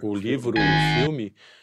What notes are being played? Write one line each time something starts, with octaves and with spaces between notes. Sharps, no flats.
G#1 F#5 G#5